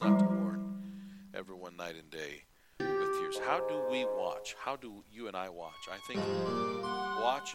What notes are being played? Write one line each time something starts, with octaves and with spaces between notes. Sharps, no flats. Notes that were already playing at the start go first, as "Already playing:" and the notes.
F3 G3 G#3 E4
G4
G#2
C#6
G#2 F3 G3 G#3
A#2 D6
F#5 C6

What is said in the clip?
not to warn everyone night and day with tears. How do we watch? How do you and I watch? I think watch